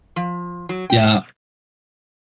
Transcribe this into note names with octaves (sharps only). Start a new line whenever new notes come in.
F3
F#3
G5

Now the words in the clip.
Ja,